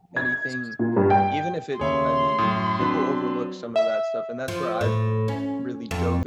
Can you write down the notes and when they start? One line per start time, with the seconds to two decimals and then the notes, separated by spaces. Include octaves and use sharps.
0.16 G#6
0.79 A#2
0.96 G2
1.10 G5
1.79 D#2 C#3 G#4 C#5 E5 C6
2.38 F#2 A2 D#6
2.79 F#3 C4 D4 B4
3.76 E5
4.48 F3
4.81 A2
5.28 C#4
5.91 F2